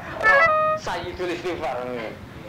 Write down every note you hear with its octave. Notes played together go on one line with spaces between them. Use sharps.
A4
C#5
E5
D#5